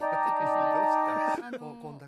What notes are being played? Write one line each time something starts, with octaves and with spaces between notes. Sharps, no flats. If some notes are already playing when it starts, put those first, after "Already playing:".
D#4 D5 D#5 G5 A5 A#5